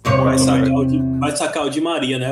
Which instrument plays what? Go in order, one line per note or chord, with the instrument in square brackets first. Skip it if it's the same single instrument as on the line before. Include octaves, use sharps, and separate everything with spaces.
[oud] E2 C3 C#5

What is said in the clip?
Vai sacar, o Di, vai sacar o Di Maria, né?